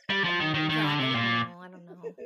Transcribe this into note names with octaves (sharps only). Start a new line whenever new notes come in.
G3
F3
D#3
D#3
D#3
D3
C3
A#2